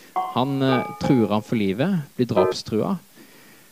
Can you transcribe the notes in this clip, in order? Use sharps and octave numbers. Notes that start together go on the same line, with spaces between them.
F#5 A#5 C6 C#6
A4 G#5
C5 G#5
D#4 F#4 A4 A#4 C#5 D#5